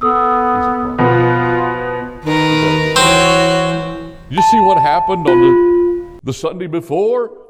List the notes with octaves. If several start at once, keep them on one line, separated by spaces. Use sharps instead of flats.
B3 A4 D#6 E6
B2 F3 B3 F4 B5
D#3 A#4 B4
E3 C4 F#4 C#5
A5
F4